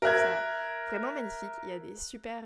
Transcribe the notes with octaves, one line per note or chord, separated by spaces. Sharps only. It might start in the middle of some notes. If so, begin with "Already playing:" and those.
A#4 E5 F#6 G#6